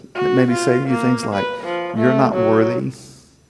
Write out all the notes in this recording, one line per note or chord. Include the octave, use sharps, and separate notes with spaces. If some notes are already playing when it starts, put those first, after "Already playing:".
F#4
F4
A#3
B4
F3
A3
F#3